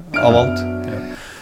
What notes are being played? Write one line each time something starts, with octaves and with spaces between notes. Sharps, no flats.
F#2 F#3 B3 D4 E5 F6 D7